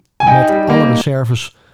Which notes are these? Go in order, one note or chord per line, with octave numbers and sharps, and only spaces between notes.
G#5
D#4 G5
G3
A#3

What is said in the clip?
met alle reserves